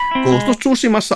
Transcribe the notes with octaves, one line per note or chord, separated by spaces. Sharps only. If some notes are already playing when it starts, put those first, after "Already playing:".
Already playing: B5
C4 E4
G#3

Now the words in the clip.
Ghost of Tsushimassa